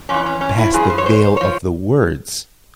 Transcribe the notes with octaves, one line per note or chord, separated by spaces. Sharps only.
F2 E3 C#4
C#4
C#4
E4
G2 F3 G#4
C5
C#5
C5
F3 C#5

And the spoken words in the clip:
past the veil of the words,